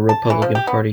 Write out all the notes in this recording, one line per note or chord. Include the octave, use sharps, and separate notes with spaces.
A5
E3
F3
G4
B3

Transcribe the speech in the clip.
Republican Party